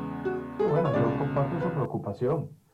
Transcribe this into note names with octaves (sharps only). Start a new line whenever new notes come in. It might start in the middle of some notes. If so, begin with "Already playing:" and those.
Already playing: E2 C#3 G#3 B3
F#4
G#4
A4
B4
C#5
C#2 B2 G#3 C#4 D5
B4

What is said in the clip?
Sí, bueno, yo comparto su preocupación